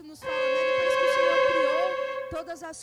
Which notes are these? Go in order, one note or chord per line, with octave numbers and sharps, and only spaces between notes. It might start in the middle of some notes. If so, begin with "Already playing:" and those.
C5 C#5